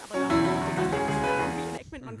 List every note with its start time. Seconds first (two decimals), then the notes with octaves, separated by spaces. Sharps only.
0.14 F#3 C#4
0.29 E2 E4
0.45 F#3 E4
0.61 E2
0.77 C#2 F#4
0.92 C#3 G#4
1.08 C#2 G#4
1.23 C#3 B4
1.39 E2 G#4